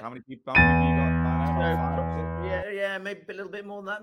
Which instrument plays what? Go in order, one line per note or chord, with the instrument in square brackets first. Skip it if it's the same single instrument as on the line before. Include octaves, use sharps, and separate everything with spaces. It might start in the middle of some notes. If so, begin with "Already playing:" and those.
[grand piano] E2 A6 D#7